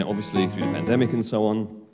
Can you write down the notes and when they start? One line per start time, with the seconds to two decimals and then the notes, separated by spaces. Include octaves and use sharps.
0.10 E3
0.36 G#2 F#4
0.61 E3 C#4
0.87 G#2 B3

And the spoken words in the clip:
it? Obviously, through the pandemic and so on.